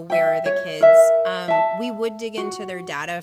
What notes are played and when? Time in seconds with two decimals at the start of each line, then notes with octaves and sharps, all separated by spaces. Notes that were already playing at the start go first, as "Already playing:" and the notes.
0.10 E5 G5
0.46 C#5
0.81 A#4 E5
1.48 E5 A5
2.37 F#4